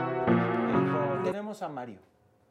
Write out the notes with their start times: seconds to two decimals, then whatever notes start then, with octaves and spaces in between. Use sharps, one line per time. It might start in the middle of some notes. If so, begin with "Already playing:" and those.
Already playing: C3 E3 E4 F#4
0.27 A#2 F3
0.73 C#3 F#3